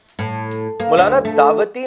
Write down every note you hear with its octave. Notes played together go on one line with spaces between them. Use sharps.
A2
A#3
D2
A3